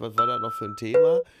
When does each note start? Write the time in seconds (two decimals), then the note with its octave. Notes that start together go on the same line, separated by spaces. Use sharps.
0.18 E6
0.94 B4